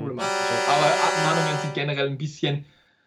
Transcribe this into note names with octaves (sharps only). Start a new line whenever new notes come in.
F#3 G3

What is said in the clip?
problematisch. Ja. Aber Abmahnungen sind generell ein bisschen,